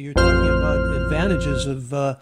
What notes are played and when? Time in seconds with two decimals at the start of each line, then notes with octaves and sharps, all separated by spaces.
0.16 A1 F2 C5 F6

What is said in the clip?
you're talking about advantages of uh,